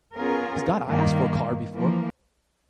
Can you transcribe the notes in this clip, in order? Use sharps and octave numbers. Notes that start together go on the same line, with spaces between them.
B3 C#4 F4 G#4 A#4
G2 D#3 A#3
E3 F3 A#3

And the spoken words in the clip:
Because God, I asked for a car before